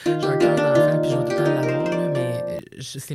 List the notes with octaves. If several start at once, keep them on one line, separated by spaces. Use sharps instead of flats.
D#3 F4
G4
A#3 D4 F4
D4
D#3 F4
A#3 D4
G4
F4
F3 D#4
A#4
C5
C4
C5
D5
F3 D5